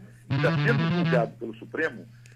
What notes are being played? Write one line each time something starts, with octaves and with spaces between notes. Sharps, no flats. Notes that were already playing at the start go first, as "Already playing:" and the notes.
C#3
D3
E3
D3
C#3
E3
F3
E3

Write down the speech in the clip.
Está sendo julgado pelo Supremo